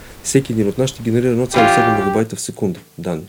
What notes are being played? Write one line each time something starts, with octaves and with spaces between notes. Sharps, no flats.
E3 C#4 F4 G4